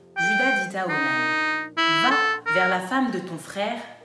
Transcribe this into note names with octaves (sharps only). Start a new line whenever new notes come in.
G5
D#4
E4
A4
A#4